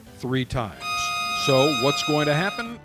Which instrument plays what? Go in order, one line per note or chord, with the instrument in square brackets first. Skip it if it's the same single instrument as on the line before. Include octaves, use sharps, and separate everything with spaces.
[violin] F5 D#6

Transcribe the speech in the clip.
three times. So, what's going to happen?